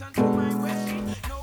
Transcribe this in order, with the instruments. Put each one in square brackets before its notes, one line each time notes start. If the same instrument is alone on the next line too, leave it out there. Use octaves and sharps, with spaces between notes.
[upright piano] B2 B3 D4 A4 [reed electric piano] G#3